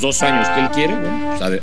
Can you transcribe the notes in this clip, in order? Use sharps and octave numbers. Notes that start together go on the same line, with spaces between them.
C4 A4 F5 G5 A5
D4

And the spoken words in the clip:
dos años que él quiere, bueno, pues